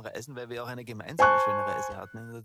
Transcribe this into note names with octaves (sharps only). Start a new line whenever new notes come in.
C5 G#5 A5 C#6 F#6